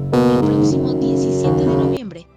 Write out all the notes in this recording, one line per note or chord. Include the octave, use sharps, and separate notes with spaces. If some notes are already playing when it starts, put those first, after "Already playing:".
Already playing: F#1
B2 A#3
F#1
G#2
D#3
F#2
D#3
C#3
C#3
D#2
C#3